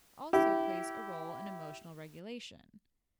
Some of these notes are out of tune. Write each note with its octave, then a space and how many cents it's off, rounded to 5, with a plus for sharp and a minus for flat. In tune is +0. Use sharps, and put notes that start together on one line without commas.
E4 +0 G4 -20